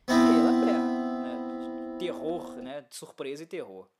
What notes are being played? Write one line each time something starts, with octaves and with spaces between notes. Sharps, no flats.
B3 C4 E4